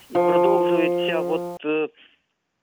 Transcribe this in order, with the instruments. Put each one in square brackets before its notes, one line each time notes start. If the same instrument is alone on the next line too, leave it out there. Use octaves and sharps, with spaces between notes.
[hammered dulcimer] F3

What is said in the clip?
продовжується от е,